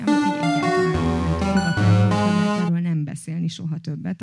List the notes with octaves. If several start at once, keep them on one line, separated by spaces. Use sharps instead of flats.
D4
F5
F#4
E2
G3
F#6
G#2
G#3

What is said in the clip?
amit így egyáltalán nem tudok hova tenni, hogy hogy lehet erről nem beszélni soha többet,